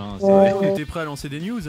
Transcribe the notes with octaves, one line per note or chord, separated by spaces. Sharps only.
G3